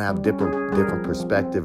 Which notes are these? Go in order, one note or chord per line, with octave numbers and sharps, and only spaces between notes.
G3
C#4
C#4 G#4
C#4 G#4
G3 G#4
A#4
F3
C4
F3
C4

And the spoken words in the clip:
to have different different perspective